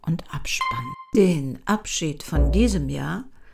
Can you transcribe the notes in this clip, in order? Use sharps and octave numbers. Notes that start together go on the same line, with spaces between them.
C6
A#1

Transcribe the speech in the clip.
und Abspann. Den Abschied von diesem Jahr